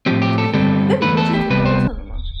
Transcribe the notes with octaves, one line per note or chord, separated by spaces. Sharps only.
A2 F3 C4 G4
G4
A4
G2 D3 G3 C4 A4
E2 B2 A3 B4
A4
G4
C3 G3 B3 B4
C5